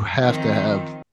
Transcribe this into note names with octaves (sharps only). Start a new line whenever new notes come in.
D#3 F3 C4